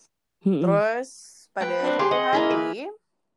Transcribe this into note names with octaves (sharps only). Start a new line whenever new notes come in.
B4 G5
C4 D4
G4 G#4 C6
D#5 F#5
A#3 E4 G#4
B4